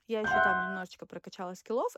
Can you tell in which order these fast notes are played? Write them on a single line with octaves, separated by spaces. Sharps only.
G6 C6 F#5 E5 F#6